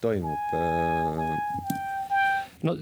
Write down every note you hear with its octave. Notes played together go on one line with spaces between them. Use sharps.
G#5
G#5
G5
G5